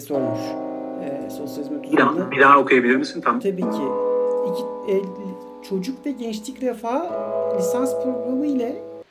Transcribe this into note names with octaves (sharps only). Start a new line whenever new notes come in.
C3 D#3 F#3
G#3 B3 D4
A2 E3 G#3